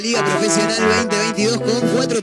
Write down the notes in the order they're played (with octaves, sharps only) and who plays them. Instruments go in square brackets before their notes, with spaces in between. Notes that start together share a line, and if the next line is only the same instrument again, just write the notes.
[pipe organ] D3 [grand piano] G4
[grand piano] E4
[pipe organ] E3
[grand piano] A3
[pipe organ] F#2 F#3 [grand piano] E5
[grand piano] B4
[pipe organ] E3
[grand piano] E4
C3
B3
E3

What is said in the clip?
Liga Profesional 2022 con cuatro